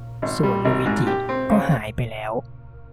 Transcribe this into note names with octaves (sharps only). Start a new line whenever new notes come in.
G#1
G3
G#1
G#2
G4
C4
C#3